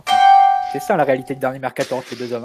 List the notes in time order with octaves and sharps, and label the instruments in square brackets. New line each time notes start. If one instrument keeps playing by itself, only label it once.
[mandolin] F#5 G5 C6 D6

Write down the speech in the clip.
Enfin, c'est ça la réalité du dernier mercato entre les deux hommes.